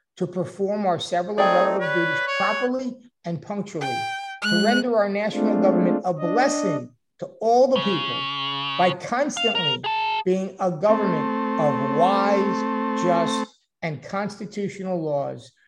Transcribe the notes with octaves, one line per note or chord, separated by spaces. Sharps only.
A3 C4 D#4 G#4 D5 G5
B4 C#5
C#5 F#6
G5
G#3 F#6
G#3 A3 C4 D4 F4
D4 D#5
C#3
F5
A#4
G#4 A5
A3 C4